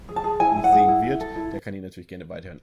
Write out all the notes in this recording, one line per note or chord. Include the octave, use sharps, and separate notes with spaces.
G#4
A5
G#4
E4 G#5
E4
F#5
G#4
E4
E4
A4
E4